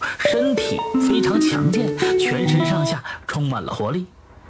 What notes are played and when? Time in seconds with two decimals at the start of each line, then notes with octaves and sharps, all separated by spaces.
0.25 D5
0.58 A4
0.79 A#5
0.95 C4
1.13 F#4
1.34 D#4
1.52 D3
1.74 A4
2.02 F#4
2.25 B3
2.45 D#3
2.60 E4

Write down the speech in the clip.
身体非常强健，全身上下充满了活力。